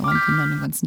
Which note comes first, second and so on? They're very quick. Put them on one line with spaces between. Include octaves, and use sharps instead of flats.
D6 F6 B6 G6